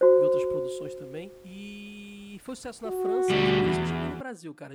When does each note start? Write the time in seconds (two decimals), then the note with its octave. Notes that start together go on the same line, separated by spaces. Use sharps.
0.01 F#4 C5
2.86 F#4
3.30 D2 G3
3.64 E2